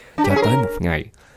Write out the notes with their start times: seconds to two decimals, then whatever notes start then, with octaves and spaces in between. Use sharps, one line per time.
0.18 D4
0.24 G4
0.30 C#4
0.36 G#4
0.42 A#4